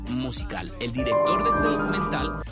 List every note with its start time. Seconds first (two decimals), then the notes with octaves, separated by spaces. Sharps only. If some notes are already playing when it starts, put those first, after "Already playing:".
Already playing: D4
0.98 D5
1.12 C6
1.25 D6
1.39 D6
1.52 D#3 G#3 D4 G6
1.66 D#6
1.79 F6
1.93 D6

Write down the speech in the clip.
musical. El director de este documental,